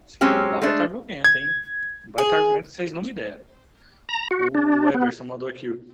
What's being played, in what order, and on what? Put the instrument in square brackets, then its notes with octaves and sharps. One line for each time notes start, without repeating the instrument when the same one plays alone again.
[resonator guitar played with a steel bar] F#3 G#3 C4 C#4 G4
G#3 A3 D4
[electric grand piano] G#6
[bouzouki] G#4
[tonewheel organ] A#5
F#4
D4
B3